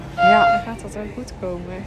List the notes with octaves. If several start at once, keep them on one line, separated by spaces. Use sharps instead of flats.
F5